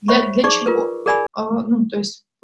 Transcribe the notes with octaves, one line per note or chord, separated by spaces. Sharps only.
C5 C#5 E5 B5 C#6
D#4 G#4 D5 C#6 D6
F4 A#4 B4
G#4 A#4 D5 G#5 B5 E6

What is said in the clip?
Для, для чего? А, ну, то есть